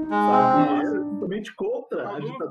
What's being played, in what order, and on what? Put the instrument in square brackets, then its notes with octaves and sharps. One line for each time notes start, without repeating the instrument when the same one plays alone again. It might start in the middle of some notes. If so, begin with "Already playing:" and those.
Already playing: [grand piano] D#4
[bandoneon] G#3
C4
[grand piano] D4